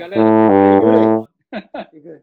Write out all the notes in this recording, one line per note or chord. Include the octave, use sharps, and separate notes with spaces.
A2
G2
A2